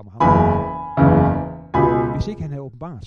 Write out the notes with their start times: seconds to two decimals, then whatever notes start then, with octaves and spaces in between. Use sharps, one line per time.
0.20 F#1 E2 C#3 G#5 B5
0.97 F#1 E2 C#3
1.74 C#2 B2 G#5 B5